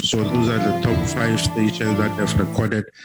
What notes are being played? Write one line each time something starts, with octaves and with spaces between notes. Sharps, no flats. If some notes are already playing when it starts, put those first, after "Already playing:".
F2 C3 E3 D4
G2 F3 F4
F2 D3 F3 E4
G2 E3 D4
A2 F3
G2 F3 D4
A2 E3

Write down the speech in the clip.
So those are the top five stations that have recorded